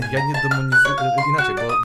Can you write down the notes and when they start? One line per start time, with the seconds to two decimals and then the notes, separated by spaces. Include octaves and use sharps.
0.02 G#5
0.17 A#5
0.34 A5
0.51 F6
0.72 F#6
0.85 C#5
0.98 F5
1.18 C6
1.38 F#4
1.57 D5
1.69 D#6